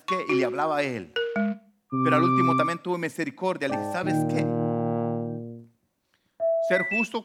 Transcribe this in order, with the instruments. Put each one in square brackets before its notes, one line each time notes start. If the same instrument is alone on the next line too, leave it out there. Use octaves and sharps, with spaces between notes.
[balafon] C#6
F#4
A#4
G#3
[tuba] C3 [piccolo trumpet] D6
[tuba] G#2 [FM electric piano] D5 G5 A5
[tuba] A#2 [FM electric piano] D#3 D#4 G5
[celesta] E5
B6
E7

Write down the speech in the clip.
qué? Y le hablaba a él. Pero al último también tuvo misericordia. Le dije, ¿sabes qué? Ser justo,